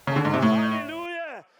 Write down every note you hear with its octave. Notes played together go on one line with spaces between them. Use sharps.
C#3
D3
G#2
C3
A2